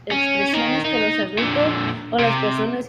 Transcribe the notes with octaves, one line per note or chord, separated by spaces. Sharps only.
C#4
D#4 A#4
D#4
A#2 D3
C3